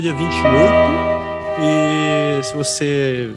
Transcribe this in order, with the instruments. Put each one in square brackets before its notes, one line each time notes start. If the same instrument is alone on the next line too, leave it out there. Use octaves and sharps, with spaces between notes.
[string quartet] E2 E4 G4
[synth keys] D#5
[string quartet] G4